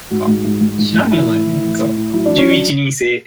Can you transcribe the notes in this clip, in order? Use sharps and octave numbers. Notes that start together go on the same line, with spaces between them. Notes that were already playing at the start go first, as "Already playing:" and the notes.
G#2 F#4
G#2
G#2
G#2
G#2
G#2
E3 E4
A2
E3
A2
A2
A2
F#3 E4
D4
F#3
C#4
D4